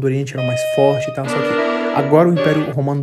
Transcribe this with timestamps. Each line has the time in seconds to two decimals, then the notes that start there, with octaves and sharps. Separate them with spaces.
0.38 D#5
1.24 B3 D4 A#4
1.58 E4
2.37 D4 G4 G#4 C#5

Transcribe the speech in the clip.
do Oriente era mais forte e tal, só que agora o Império Romano